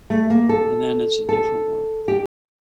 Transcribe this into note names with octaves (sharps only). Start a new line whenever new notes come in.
A3
A#3
A4
A4
G4